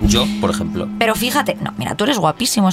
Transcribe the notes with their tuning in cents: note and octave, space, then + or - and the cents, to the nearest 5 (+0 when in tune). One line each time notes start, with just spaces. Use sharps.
G#3 +0 E4 +0